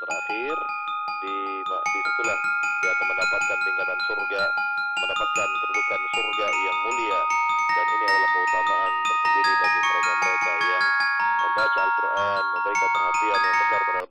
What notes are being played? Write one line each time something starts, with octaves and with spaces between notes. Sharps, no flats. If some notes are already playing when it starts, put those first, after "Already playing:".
Already playing: F6
G#5 D#7
G#5
D#6
G#5
D#6
G#5
D#6
G#5
D#6
G#5 C#7
F6
G#5 D#7
F6
G#5 D#7
F6 C#7
G#5
F6 D#7
G#5 D#7
F6
G#5
F6
G#5
F6
G#5
F6
G#5 F7
D#6
G#5 D#7
D#6
G#5 C#7
D#6
G#5 F7
D#6
C#7
A#5 D#7
D#6
A#5 D#7
D#6
A#5 C#7
D#6
C#7
A#5 A#6
D#6
A#5 A#6
D#6
A#5 D#7
D#6
A#5 F7
D#6 D#7
A#5 A#6
D#6 G#6
G#5 A#6
C#6 C#7
F6 D#7
G#5 C#7
G#5 C#7
C#6 G#6
F6 G#6
G#5 G#6
A#5
C#6
F6
A#5
A#5
C#6
F6
A#5
A#5 C#7
D#6
A#5 D#7
D#6 G#6
A#6
A#5 C#7
D#6